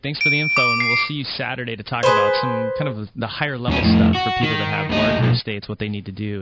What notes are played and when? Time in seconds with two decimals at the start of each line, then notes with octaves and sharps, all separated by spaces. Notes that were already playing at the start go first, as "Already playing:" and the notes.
0.21 D7
0.57 D6
0.80 C7
2.03 G#4 B4 C5
3.68 D#2 C#4
3.83 F2 A2
4.15 F#4
4.43 D#3
4.90 D2 D#4
5.19 B1 A#2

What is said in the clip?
Thanks for the info, and we'll see you Saturday to talk about some kind of the higher level stuff for people that have larger estates, what they need to do